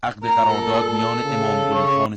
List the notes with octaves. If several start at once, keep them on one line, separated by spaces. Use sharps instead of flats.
A#2 A#4
A4
A4
C#3
C#3 C#5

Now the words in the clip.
عقد قرارداد میان امام قلی خان